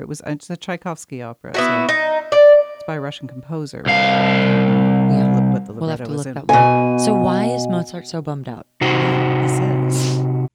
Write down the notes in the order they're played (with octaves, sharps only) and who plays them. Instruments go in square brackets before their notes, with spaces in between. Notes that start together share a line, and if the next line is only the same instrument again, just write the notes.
[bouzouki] B3 E4 F#4
D#4
D5
[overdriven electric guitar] C2 F5
[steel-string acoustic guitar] B2 G#5
[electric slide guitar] C3 D#4 F#4 C5